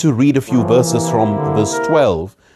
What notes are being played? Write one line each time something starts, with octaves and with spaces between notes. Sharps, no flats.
A2 E3 F3
C3 A#3 E4
D3
A#4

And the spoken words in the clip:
to read a few verses from verse 12,